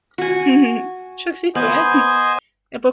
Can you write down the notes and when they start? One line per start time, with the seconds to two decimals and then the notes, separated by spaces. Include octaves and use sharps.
0.18 F#4 G#5
1.55 B3 C5 D#5 G#5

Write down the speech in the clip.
yo existo, ¿eh? Después